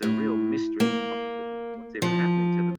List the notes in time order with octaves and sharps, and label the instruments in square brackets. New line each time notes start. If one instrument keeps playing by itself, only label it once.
[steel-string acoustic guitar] A2
A#3
F3